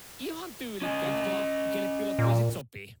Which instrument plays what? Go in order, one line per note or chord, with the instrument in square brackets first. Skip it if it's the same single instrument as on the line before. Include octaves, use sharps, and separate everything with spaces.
[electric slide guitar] C#4 D#5 G#5
[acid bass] A#2